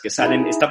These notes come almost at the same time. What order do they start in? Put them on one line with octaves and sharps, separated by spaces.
D#4 G#4 E4